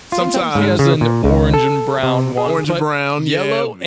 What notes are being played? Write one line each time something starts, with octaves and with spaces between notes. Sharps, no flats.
F4
G#2
C#3
A#2
C#2
A4
C3
G#4